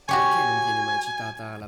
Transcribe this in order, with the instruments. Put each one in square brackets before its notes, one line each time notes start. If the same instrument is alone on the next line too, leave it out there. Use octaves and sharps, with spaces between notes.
[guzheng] F#4 G4 C#5 [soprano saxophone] G#5